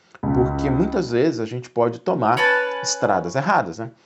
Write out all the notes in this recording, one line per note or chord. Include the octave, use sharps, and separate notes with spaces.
C#2
C#4 B4 A5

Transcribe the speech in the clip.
Porque muitas vezes a gente pode tomar estradas erradas, né?